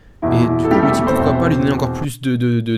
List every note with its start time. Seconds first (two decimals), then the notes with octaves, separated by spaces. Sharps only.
0.22 E2 B2 E4
0.64 A4
0.70 B2 G3 G4
0.74 E2
0.82 A3 A4
1.06 C4 C5
1.18 E2 B2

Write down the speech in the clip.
Et du coup, je me dis pourquoi pas lui donner encore plus de, de, de-